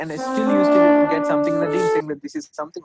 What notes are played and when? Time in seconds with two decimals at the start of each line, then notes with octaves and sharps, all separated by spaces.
0.18 C4
0.47 D4
1.05 D4
1.63 A4